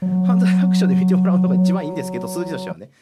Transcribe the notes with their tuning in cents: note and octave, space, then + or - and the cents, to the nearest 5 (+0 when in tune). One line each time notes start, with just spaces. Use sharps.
F#3 -10
F#3 +0